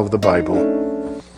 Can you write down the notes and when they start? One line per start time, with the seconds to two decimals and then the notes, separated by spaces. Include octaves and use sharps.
0.23 D#4
0.53 A3 C#4 D4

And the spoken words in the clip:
of the Bible.